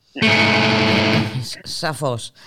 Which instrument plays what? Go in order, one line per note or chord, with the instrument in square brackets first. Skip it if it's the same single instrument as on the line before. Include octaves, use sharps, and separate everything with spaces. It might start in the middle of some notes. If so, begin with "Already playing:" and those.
[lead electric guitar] G#2 A3